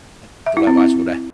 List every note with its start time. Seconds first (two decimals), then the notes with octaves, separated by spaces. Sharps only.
0.46 E5
0.57 E4
0.67 C4
0.77 E4